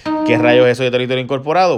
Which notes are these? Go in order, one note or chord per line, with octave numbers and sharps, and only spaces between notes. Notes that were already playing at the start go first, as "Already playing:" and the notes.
D#4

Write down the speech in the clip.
¿Qué rayos es eso de territorio incorporado?